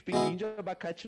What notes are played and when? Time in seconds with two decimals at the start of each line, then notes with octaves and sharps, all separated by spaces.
0.12 B2 G#3 B3 E4